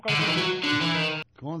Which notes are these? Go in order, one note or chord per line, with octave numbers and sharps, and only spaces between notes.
D3
D#3
E3
F#3
D3
E3
D#3